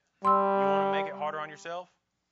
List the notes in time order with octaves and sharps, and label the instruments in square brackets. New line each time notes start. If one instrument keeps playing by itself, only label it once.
[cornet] G3 [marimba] C6 E6